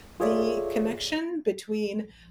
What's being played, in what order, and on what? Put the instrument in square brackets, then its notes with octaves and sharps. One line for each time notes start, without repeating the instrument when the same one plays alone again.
[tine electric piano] F4 G#4 A4 C#5 D5 E5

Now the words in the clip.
the connection between